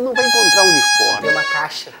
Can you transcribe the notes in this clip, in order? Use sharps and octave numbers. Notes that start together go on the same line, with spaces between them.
G#5
C#5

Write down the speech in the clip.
não vai encontrar uniforme. Tem uma caixa.